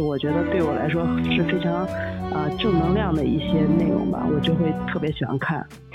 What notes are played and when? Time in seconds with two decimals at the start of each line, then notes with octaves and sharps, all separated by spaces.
0.24 E2 E3 D4
0.63 B3
1.02 E2 E3 B3
1.42 D4
1.81 F#2 F#3 E4
2.20 F#4
2.59 D2 D3 F#3 F#4
3.38 A1 A2 F#3 D4
4.16 E2 B2 F#3 B3
4.56 B3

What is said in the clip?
我觉得对我来说是非常，呃，正能量的一些内容吧，我就会特别喜欢看。